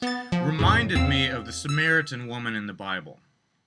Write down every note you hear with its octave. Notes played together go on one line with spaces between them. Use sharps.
B3 A6
F3
F2 A2 C#3
E2 C4 F5 E6
E6